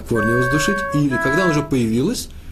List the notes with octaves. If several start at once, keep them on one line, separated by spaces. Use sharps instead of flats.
C#5 G6
E4 G#6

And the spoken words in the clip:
корне его сдушить, или когда он уже появилось,